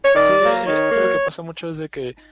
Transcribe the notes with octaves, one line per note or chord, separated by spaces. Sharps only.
C#5
D#3 D5
F#3 A#3
D#3 C#5
F#3 A#3